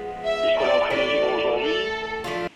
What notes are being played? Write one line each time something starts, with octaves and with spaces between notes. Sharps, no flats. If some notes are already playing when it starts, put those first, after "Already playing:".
Already playing: F3 G#3 B3
E5
D5
A2 E3 A3 D5
A4
F3 A3 D4 F4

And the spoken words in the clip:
Et ce qu'on est en train de vivre aujourd'hui,